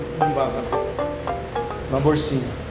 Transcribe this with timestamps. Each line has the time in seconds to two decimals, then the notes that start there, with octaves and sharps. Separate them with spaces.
0.21 D#3 G5
0.72 G4 A4 D5
0.99 F3 D4 D5
1.27 G3 F5
1.55 A#3 G#5
1.70 G#3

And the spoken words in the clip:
não vaza. Uma bolsinha.